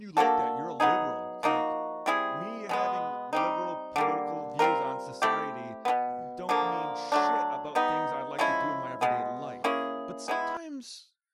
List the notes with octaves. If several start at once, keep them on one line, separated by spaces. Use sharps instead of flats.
A#3 D4 F#4 A4
F#3 B3 D#4 G#4
F3 A#3 D#4 F#4
G3 C4 E4 G#4
B2 G#3 B3
G3 C4 D#4
D3 G3 A#3
G3 C4 F4 A#4
A3 C4 E4 G4
B2 F#3 B3
D3 F3 A#3
F#3 A3 D4
G3 B3 D#4
F3 G#3 C#4 E4
B2 G#3 B3
A#3 C#4 E4 G#4
G#3 B3 E4